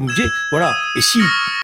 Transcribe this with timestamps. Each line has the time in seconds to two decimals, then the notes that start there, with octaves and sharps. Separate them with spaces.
0.07 E6 G#6 E7
0.62 D#6 D#7
0.96 C#7
1.19 C#6 D#6 F6 A6 A#6 C#7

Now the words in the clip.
mobiliser. Voilà. Et si